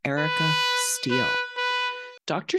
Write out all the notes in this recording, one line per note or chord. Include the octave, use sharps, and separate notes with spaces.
B4
B4
B4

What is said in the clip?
Erica Steele. Dr.